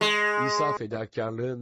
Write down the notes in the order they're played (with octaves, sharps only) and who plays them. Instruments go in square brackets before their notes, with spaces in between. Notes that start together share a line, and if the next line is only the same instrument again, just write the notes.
[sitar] G#3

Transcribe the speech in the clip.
İsa fedakarlığın